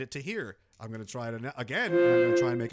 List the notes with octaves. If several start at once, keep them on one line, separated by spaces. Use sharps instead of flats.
F4 C5